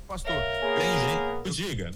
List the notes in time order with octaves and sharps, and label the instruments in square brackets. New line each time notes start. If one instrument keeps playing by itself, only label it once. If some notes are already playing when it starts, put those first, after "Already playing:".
[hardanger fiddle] A#4 [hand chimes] C#5 E5 F5
[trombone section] A#3 B3 G#4 [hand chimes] C#5 G#5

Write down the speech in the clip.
Pastor, eu, tem gente. Eu, diga.